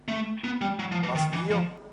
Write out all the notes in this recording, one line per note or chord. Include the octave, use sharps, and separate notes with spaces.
A3
B3
G3
F#3
F3
E3
D#3
E3
F3